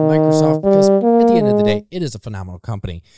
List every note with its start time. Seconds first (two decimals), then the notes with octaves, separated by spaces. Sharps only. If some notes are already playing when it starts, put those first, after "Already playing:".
Already playing: D#3
0.63 G3
1.03 A#3
1.40 G#3